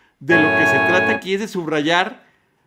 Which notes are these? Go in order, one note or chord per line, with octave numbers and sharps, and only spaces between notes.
F#2 A2 A3 C#5 G#5